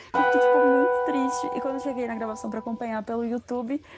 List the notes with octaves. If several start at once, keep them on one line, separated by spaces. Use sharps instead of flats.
B4 F#5 G5 B5